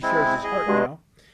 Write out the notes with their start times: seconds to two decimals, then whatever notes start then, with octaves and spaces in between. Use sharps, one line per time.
0.03 G#3 C4 E4
0.44 G#4 D#5
0.67 G2 B2 G#3